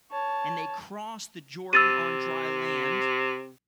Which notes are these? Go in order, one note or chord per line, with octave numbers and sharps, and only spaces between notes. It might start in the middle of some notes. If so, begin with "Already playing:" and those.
C#5 A5
C3 E6 A6 D#7